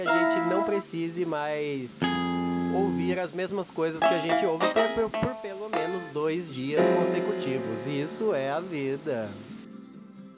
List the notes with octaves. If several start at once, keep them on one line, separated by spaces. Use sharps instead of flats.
E4 E5 F5 A#5
F2 G#4
C#4 E5 G#5
E3 F5
G3 D4 D#4 C5 D#5
G#4 A#4 E5
A3
F4 A4
F3 F#3 G#3 C4 E4 F4